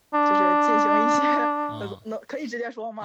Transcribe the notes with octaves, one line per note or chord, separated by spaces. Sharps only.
D4